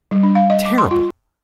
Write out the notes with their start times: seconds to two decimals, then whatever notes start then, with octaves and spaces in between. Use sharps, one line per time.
0.11 G3
0.23 D4
0.35 F5
0.50 D#5
0.65 D6
0.78 C6
0.91 F4